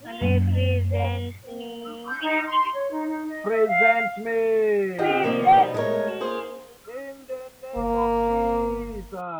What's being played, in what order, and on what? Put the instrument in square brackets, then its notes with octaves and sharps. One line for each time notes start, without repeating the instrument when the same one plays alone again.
[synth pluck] F#2 A#2
[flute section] G6
D#4
C6
C#5
D#4
D#4
D#5
E5
F5
[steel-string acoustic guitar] F4 G4 G#4 D#5 F#5 G5
C3 D#3 F3 G3 A#3
B2 F3 G3 D#4
G#3 A3 D4 G4 A#4 C#5
A#3 G#4 C5
[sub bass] G1 [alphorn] A#3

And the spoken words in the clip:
represent me. Present me. Present me. In the name of Jesus.